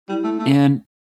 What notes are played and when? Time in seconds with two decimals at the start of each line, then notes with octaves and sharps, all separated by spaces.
0.09 G3 E4
0.23 A3
0.39 A3 A#3